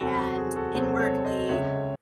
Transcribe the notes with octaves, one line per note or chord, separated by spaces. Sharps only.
E2 C3 F#3 C4 F#4 A4
F#4
G#4
F#4 A4
E2 C3 F#3 C4 G#4 C5
A4 C#5
C5 D#5
C#2 C#3 G#3 C#5 E5